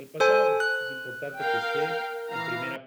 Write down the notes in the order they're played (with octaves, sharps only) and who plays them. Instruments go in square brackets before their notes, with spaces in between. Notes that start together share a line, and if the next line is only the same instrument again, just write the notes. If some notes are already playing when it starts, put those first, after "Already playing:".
[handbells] A4 C5 G#5
F#6
[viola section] A#4 F5 G5
E3 F5 A#5